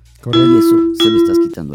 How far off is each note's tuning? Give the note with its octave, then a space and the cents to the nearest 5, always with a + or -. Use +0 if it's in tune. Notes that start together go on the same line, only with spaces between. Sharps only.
E4 +20
E4 +45